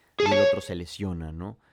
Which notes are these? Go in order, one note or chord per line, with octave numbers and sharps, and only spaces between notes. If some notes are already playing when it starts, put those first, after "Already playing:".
G#4
A5
C#5